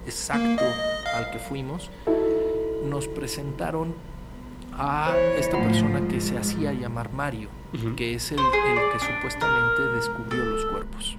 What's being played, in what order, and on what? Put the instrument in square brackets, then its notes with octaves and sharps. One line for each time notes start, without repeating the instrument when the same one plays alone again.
[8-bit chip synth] A#3
D#5
F5
[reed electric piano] D#4 E4 F#4 A4
[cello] E3 C#5 [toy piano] C5 E5
[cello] A2 F3 [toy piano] F4 F#5 B5
[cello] G#2
[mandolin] C5
G#4
D5
D4
A#4
A4